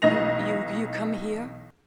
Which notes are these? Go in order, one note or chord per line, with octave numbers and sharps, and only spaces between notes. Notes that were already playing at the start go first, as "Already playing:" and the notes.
B1 E3 D#4 D#5 A#6 F7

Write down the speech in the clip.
You you you come here?